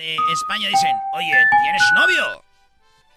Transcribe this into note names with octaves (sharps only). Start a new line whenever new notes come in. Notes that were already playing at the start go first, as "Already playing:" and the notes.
D#6
G5
A6
G#5
F#6